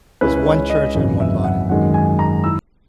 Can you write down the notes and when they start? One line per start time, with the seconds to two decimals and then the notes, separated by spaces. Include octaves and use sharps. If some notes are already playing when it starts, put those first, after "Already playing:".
0.21 C#2 C#3 G#3 C#4 E4 B4
0.46 C#5
0.70 D#5
0.95 G#1 F#2 C#3 E3
1.20 E5
1.44 F#5
1.69 F#2 D#3 G#3 F#5
1.94 G#5
2.19 A#5
2.44 E4 E6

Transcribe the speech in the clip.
it's one church and one body.